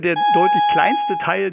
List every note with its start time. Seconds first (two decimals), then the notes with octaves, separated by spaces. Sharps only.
0.16 G#5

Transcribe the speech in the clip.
der deutlich kleinste Teil